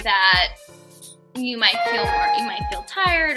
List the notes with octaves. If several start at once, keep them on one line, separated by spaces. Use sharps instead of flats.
F5
A#4
G#5
G#5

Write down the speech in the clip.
that you might feel more you might feel tired